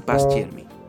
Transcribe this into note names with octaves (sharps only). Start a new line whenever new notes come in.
C#3